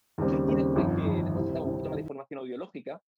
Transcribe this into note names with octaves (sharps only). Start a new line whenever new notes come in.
D#2 C#3 G3 C4
D#2 C#3 G3 C4
G1 F2 D#3
G1 F2 D#3
C2 C3 G3 C4
C2 C3 G3 C4
D#3